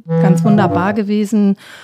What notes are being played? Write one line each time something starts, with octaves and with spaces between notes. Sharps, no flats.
E3
C#3
A#2
G2